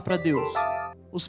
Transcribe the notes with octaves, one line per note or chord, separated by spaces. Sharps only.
D5 B6
G4 A4 A#4 B5 C6
E5 F5 A5 D6 D#6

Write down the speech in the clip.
para Deus? Os